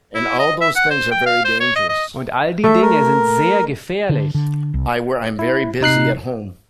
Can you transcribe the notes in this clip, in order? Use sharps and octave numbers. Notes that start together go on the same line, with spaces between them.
E4
D#5
E5
F#5
C5
G5
F5
C5
C#5
D#5
D#5
A3 E5
A#4
D3
D3
C2
E4
C3 D#4 F#6 C7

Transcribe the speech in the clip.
and all those things are very dangerous. und all die Dinge sind sehr gefährlich. I where I'm very busy at home.